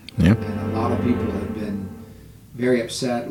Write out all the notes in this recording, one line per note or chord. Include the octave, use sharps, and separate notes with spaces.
G1 E2 G2 A3 A#3 C4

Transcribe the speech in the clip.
And a lot of people have been very upset.